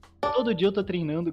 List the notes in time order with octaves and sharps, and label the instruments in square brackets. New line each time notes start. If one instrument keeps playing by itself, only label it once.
[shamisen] D4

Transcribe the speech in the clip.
Todo dia eu tô treinando.